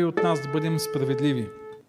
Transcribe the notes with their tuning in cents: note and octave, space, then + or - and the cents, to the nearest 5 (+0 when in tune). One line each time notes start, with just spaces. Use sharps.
A4 -30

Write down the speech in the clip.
и от нас да бъдем справедливи.